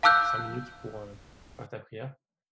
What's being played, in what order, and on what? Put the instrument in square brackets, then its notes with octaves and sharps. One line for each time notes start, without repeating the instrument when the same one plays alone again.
[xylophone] F5 A5 D6 E6 F#6 G6